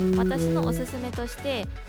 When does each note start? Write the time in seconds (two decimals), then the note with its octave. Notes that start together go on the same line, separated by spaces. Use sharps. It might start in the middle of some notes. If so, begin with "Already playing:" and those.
Already playing: F#3
0.34 E3